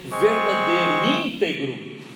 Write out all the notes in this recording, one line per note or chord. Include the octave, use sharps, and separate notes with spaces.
G#3 C4 C#6